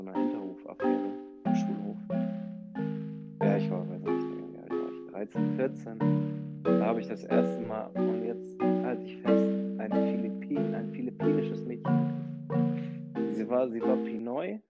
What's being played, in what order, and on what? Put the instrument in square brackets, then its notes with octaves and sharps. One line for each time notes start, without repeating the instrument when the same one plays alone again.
[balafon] B3 D4 G4 C5
B3 D4 G4 C5
F3 G#3 B3
F3 G#3 B3
D#3 G#3 C4
D#3 G#3 C4
C4 F4 G#4
C4 F4 G#4
D3 F#3 A3 D4
D3 F#3 A3 D4
F#3 B3 E4 G#4 B4
F#3 B3 E4 G#4 B4
F#3 B3 D#4 F#4
F#3 B3 D#4 F#4
G3 C4 E4 A4 D5
G3 C4 E4 A4 D5
D#3 G#3 C4 F4 A4
D#3 G#3 C4 F4 A4
D3 F3 A#3
D3 F3 A#3
A3 C4 E4 G4 A#4
A3 C4 E4 G4 A#4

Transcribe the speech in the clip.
einer Hinterhofaffäre auf dem Schulhof. Ja, ich war, weiß ich nicht, Digga, wie alt war ich? 13, 14. Da habe ich das erste Mal, und jetzt halte ich fest, eine Philippin, ein philippinisches Mädchen geküsst. Sie war, sie war Pinoy,